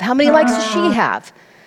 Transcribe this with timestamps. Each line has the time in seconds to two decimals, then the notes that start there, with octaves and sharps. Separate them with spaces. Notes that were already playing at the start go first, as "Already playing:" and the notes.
0.23 B3
0.28 A3
0.42 B3
0.50 A3
0.72 G#3